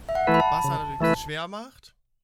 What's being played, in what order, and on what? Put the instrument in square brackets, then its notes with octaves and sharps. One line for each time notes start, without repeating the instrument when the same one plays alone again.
[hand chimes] E5
F#5
[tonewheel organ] E3 A3 E4 B4
[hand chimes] B5
A5
[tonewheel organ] C#3
E3 A3 E4 B4